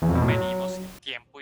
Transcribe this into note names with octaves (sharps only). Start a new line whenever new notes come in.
E2
F2
B2
A2
F#3